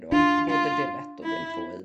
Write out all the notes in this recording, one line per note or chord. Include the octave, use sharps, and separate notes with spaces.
D4 F4
F4
E4